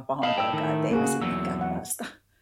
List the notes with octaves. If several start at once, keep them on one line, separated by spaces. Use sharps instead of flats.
A2 D#5 F5 A5 B5
G5 E6
D#3 E5
C#3 A#3 F#4 G#4
E2 F#3 E6
F#5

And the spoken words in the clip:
pahoin pelkään, että ei me sinnekään päästä.